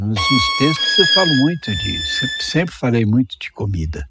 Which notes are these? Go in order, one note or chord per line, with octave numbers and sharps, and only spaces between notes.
C#6
G#6
A6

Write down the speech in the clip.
Nos, nos textos eu falo muito de. Sempre, sempre falei muito de comida.